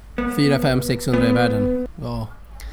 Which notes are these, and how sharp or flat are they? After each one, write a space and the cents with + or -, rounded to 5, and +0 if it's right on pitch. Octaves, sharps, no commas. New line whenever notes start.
B3 -25
B3 +20